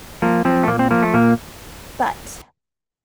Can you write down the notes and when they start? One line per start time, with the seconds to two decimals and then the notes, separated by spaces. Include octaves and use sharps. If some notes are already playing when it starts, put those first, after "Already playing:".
0.22 F3 A#3
0.45 F3 C4
0.63 A3
0.68 A#2 A#3
0.79 C4
0.91 F3 A#3
1.02 A3
1.14 A#2 A#3